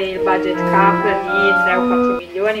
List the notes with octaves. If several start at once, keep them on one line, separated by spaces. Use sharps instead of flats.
D#4 A#4
F3 E4
G3
F#3 D4 F5
B3 D#6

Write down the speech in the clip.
il budget cap di 3 o 4 milioni